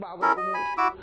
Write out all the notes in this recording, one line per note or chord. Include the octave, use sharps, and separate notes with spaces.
C#4 E4 A4 A#4
D#5
G#5 B5
E4 F#4 D6 E6